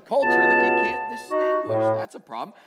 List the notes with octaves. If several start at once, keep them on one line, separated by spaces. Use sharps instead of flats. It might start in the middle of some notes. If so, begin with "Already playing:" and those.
C#2 B2 B3 F4 A5
D#4 F#4
A2